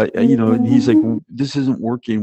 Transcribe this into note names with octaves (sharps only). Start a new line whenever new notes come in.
A#3
B3
C#4
D#4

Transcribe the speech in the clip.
I, you know, and he's like, well, "This isn't working.